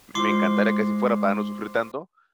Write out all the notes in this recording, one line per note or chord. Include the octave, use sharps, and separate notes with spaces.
G#3 E4 F4 C5 C6 D6 C7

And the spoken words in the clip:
Me encantaría que así fuera para no sufrir tanto,